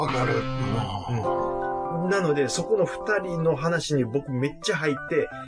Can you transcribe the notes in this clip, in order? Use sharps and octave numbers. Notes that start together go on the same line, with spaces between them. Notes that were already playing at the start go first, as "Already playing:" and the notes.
C3 C4
C3 F3 G3 F4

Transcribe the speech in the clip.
わかる。なので、そこの二人の話に僕めっちゃ入って、